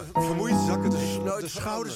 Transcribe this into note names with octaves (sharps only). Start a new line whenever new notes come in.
E3 A#5
G2 G#5
G2